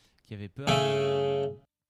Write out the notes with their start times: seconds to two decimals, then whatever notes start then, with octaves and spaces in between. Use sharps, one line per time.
0.67 C#3 A3 E5 G#5